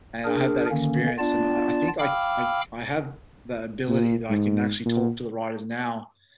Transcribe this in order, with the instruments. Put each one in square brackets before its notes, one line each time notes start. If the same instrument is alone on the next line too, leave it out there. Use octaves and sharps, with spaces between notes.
[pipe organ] D4 G#4 A#4
D3 D#3 A#3 C#4
B3 D4 F4 D5 A5
F5 G5 B5 D6 E6 F6
[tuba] A#2
G#2
A#2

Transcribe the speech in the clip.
And I had that experience, and I, I think I, I I have the ability that I can actually talk to the riders now